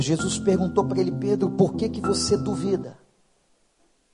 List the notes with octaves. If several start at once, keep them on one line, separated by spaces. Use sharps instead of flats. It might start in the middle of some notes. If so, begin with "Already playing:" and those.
F1 F6
E2
C3
C3
G3
E2
E2 E6
C3
G3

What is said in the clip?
Jesus perguntou para ele, Pedro, por que que você duvida?